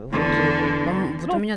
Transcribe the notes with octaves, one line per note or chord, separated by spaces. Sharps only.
E2 D3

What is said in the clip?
Вот, э, пом- вот Ну, у меня